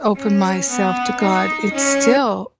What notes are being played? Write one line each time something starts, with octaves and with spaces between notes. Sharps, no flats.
C#4
B3
D#4
C#4